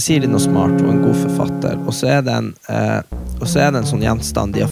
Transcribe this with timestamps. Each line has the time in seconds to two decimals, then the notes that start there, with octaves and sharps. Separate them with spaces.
0.10 C#3 F3
3.12 B1
3.45 F3
3.82 D3
4.03 D2
4.54 D#3